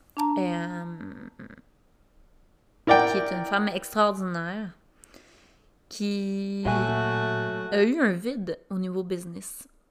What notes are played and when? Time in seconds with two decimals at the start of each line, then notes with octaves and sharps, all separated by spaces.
0.17 D4 A5 A#5
2.87 E4 A#4 D5 F#5 G5
6.65 A#2 F#3 A3 F#4 E5 G#5